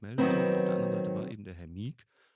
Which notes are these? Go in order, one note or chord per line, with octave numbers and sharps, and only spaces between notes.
D#3 F#3 B3 C4